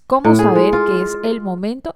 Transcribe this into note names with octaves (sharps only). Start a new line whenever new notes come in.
A2
G#4
G#3
F4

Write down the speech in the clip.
¿Cómo saber que es el momento